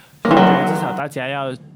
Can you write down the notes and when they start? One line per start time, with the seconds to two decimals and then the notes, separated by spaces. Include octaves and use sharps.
0.25 A#3
0.31 E3
0.37 F#3